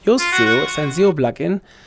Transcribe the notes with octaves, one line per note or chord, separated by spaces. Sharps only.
F4
F#4
F#4